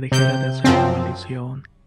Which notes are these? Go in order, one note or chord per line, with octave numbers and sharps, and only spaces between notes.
C3 G6
F#2 F3 C4